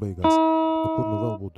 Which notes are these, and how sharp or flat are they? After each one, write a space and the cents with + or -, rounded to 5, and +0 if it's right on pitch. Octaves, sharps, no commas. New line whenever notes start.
E4 -45